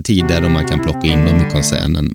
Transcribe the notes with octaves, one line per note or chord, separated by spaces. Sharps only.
C3 F#4
G4
F#4
E4
C4
D3 B3
A3
G3
A3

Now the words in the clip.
tider och man kan plocka in dem i koncernen.